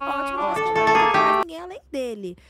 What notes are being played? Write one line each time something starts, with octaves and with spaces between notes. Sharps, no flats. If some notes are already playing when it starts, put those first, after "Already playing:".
Already playing: C#4
D4
A4
A3 A4
A4
A#3 G#4
A3 G4